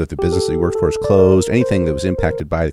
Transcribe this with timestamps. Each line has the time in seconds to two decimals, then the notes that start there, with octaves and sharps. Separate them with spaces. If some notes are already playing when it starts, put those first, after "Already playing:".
0.19 G4
0.32 A4
0.75 A4
1.04 D5
1.19 A#4
1.61 C5
2.18 A#4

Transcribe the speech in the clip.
if the business that you worked for is closed, anything that was impacted by the